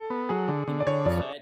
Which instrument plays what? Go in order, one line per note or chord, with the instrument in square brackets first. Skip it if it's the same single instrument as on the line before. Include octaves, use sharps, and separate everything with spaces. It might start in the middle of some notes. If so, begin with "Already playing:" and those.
Already playing: [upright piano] A4
[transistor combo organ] B3
[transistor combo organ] F#3 [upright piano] G#4
[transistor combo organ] D3
D3
[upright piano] D5
[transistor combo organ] D3 [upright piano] C#5
[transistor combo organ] F2 [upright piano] D5